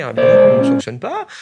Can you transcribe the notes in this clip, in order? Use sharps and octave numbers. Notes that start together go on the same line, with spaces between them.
A#2 C5 D5
G#3
A#2
C#4